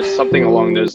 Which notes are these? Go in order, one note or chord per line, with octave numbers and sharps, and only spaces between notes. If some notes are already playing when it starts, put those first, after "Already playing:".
Already playing: G4
F3